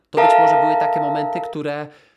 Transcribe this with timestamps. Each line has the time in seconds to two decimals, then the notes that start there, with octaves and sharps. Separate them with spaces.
0.17 A4 A#4 E5 F5 A5 A#5